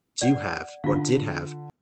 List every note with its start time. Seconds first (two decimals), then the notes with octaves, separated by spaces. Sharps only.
0.21 D5 F#5
0.84 D3 F4 F5